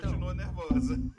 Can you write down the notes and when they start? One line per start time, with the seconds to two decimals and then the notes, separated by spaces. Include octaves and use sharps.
0.04 B1 E2
0.70 D#1 A1 B3 C4